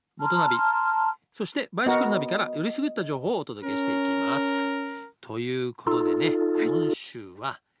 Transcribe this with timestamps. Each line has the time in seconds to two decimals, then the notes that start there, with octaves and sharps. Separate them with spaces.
0.21 A5 A#5 C6 F6
1.86 B3 F#4 A#4 D#5
3.64 C#4 A#4
5.87 D#4 F4 A4